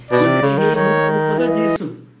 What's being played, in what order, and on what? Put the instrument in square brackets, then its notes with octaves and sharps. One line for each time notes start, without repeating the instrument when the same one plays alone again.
[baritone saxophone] B2 [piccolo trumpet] D5
[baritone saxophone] C3
C#3
D#3
[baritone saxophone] D#3 [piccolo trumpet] C#5
[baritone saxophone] E3 [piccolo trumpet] D#5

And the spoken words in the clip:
Olha. E eu errei muito por causa disso.